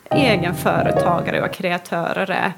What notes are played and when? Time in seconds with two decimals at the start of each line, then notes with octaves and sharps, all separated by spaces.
0.11 G1 F2 C3 D#3 D#5 G5
0.77 G1 F2 C3 D#3 F5
0.86 D#5
0.96 C#5 F5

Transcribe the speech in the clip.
egenföretagare och kreatörer är.